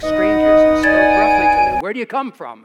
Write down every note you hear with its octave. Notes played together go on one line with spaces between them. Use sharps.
D#4 B4 D#5 F#5
D5 G#5 G#6 A6
D7
F#3